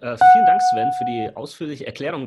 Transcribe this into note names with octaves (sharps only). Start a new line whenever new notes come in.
F#5